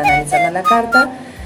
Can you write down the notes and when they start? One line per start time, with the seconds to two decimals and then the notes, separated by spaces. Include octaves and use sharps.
0.04 G#5
0.09 F#5
0.32 F#5
0.37 F5
0.65 D#6
0.93 F6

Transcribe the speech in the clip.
analizando la carta,